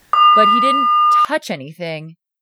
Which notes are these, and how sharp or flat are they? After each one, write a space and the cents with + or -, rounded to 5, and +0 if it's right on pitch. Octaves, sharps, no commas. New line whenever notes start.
D#6 -45